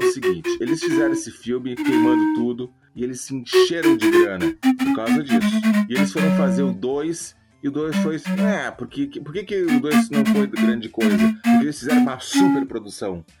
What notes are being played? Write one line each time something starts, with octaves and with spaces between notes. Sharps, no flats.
F#4
F#4
F4
E4
F4
E4
D#4
D4
D#4
F#4
E4
E4
F4
E4
C4
C4
C#4
B3
A#3
G#3
A3
A3
G#3
G3
F#3
G3
F#3
G3
B3
A#3
A3
A3
G#3
A3
A3
G#3
A3
A#3
B3
C#4